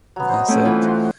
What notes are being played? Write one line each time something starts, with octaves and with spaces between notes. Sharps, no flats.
F#3 B3
C5 D#5
A3 C4 C#4
E3 F4
F#4 C6